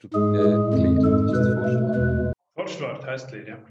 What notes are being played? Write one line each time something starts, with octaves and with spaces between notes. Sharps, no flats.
G#2 G#3 G#4
A2 G#3
F2 D3 G#3
G#2 G#3 A4
B2 G#3 B4
B2 A3
E2 B2 G#3 B4